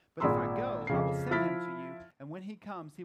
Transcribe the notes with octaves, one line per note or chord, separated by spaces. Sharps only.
G#1 A#2 G#3 B5 C6 E6
F2 C#3 C7
F3 E4 F6 A6 B6